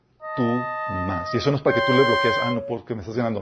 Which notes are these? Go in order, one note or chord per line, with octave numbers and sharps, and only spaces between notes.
D#5 A5
C#5 G5 C6